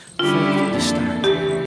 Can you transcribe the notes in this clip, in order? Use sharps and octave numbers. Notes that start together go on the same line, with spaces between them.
D3 G3 C#4 E4 F4 G4
F2 E3 A#3 D4 A4
D2 C#3 E3 G4